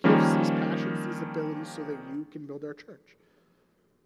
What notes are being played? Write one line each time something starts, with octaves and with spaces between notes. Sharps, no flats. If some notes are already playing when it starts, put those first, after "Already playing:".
D#3 F3 G3 A#3 C#4